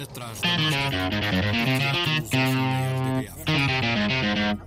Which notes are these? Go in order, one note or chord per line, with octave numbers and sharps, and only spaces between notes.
F3
D#3
C#3
F#2
G#2
G#2
F#2
G#2
A#2
C3
C#3
F3
D#3
C3
D#3
C#3
C3
A#2
G#2
C3
G#2
G#2